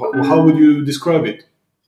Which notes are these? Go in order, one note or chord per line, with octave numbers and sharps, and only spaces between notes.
A4
C#4
D4